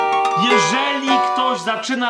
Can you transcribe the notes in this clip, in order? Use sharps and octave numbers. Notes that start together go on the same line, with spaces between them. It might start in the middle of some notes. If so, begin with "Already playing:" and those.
Already playing: D#4 G4 A#4
C#6
D#6
D6
G#4 B4 D5
F#4 B4 D5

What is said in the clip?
Jeżeli ktoś zaczyna